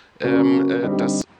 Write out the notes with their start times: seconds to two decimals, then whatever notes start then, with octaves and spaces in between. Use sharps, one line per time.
0.23 C#3 F#3 A#3 C#4
0.83 D3 G3 C4 D#4